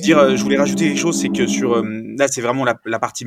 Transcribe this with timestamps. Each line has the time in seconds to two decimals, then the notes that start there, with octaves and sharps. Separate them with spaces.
0.04 G3 G#3 C#4 E4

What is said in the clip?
dire, je voulais rajouter quelque chose, c'est que sur, là, c'est vraiment la la partie